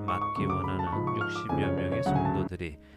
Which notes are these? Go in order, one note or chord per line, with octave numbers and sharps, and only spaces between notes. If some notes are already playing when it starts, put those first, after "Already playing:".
Already playing: G#2
C#6
C#6
D2 C#3 F#3 C#6
D6
B5
A5
C#6
G#2 F3 B5
C#6
F6
D6
F2 C#3 F3 G#5
C#5
C#5
C#5
D2 C#3 F#3 F#5
G#5
A5